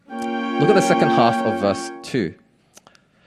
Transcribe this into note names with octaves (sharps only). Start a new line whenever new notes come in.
A#3 C#4 F4 C#5 G5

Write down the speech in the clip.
Look at the second half of verse 2.